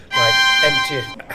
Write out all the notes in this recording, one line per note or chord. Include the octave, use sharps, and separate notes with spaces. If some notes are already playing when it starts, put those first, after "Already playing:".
G5 C6